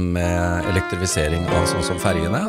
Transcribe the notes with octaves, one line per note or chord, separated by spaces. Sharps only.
D#4
F4
D3 E5
F3 G3 C#4 C5
G3 E4 D6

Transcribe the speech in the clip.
med elektrifisering av sånn som ferjene,